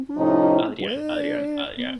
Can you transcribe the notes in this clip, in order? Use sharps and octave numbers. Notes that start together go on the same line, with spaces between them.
A2 C3 F3 C#4 D#4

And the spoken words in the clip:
mm, Adrián, pues, Adrián, Adrián.